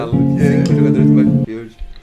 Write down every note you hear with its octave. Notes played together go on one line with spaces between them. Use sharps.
C#3 F3 A#3 C#4
C#3 F3 A#3 C#4
D3 A3 D4
D3 A3 D4
C#3 F3 A#3